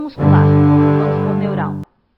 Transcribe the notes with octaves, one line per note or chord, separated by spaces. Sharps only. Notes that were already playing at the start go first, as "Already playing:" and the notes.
G2 D3